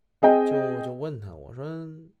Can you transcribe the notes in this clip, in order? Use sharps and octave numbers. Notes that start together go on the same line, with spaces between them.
C4 G#4 D#5 G5